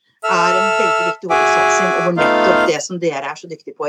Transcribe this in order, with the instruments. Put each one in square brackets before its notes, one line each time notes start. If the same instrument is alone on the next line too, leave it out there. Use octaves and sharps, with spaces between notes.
[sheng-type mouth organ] A4 E5 E6 F6
F#4 G#4 E5 G#5 D6
A3 B3 D#4 F4 F5